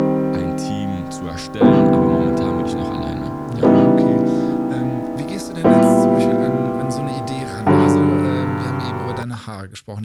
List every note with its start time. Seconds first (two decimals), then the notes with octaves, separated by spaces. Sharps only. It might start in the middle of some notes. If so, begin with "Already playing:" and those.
Already playing: D#3 G3 C4
1.61 D2 C3 E3 G3 B3
3.62 C#3 E3 G3 B3 D#4
5.64 A#2 G3 B3 E4 G4
7.67 G2 D3 F#3